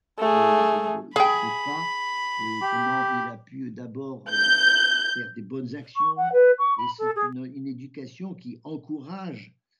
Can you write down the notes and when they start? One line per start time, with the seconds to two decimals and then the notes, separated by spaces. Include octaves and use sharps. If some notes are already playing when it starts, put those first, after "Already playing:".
0.19 A3 G#4
1.16 G#4 F5 G5 B5
2.62 G4
4.30 G6
5.96 C#6
6.16 F#5
6.32 B4
6.58 C#6
6.77 B5
6.98 A4
7.15 G#4